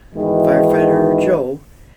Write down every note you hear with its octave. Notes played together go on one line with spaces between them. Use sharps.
G#2 B2 D#3 E3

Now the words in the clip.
firefighter Joe.